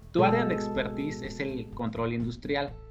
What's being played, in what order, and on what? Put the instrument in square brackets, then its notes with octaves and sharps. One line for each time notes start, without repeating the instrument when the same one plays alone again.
[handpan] B2 G#3 G#4 A4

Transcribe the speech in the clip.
Tu área de expertise es el control industrial.